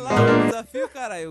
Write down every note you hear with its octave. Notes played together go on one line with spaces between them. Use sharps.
G#3 B3
A#2
A#3 D4